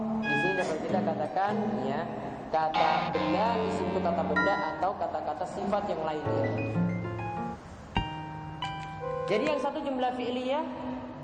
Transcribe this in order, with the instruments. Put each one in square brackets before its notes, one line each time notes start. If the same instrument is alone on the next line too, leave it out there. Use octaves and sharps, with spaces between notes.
[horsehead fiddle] G#5
[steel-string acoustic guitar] B2 F#3 G#3 B3 D4
G5
B2 D#3 G#3 B4
[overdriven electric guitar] D#2 F3 [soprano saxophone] F#5 [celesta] G#5
[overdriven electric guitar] F#2 [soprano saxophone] C5
[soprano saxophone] D4 [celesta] A4
[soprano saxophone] B5 [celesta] F6 A#6
[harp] F#5
A2
B6
D#7
F3
C7
F4
G#5
A#3
[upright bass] D#3 [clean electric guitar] G5 A#5
[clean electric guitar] G5 B5
[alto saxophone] B4 [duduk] C5